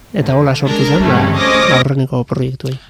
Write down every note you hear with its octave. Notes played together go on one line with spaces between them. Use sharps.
D3
G#3 D4 A#4
G2 C3 E3 G#3 A3 C#4
D2 C#4 C5 D#5 D6 A#6